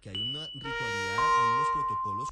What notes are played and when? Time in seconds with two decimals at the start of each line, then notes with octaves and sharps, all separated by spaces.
0.15 F#7
0.66 A#4
1.18 C6